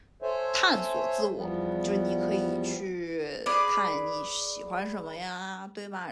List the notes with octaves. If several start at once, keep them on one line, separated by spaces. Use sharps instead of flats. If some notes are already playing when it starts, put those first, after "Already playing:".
A4 C5 C#5 E5 G#5
E2 F3 G3 B3
G#4 B4 D5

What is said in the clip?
探索自我。就是你可以去看你喜欢什么呀，对吧？